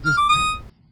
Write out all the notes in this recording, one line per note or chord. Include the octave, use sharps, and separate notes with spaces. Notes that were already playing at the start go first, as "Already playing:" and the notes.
F6
D6
D#6